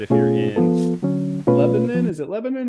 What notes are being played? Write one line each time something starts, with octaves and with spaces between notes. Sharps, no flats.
B2 A3 C#4 F4 G#4
F3 B3 F4 A4
D3 F#3 C#4
B2 A3 C#4 F4 B4
F3